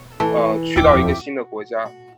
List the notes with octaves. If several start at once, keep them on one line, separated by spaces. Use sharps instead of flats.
E3 A3
D#1 F2 E5 G5 D6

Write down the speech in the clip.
呃，去到一个新的国家。